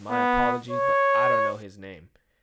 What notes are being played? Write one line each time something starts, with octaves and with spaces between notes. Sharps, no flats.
B3
C#5